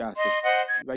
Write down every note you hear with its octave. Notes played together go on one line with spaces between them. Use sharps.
D#5 C6
C5 D#5 F#5
G#6